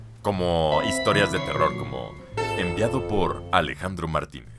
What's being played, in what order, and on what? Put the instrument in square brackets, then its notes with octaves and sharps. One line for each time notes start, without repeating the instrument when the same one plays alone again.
[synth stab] C4 [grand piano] E5 [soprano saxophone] B5
[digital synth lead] D3 [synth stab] E3
[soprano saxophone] C#5 [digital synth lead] C7
[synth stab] A#2 F#3
[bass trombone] F2 [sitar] A4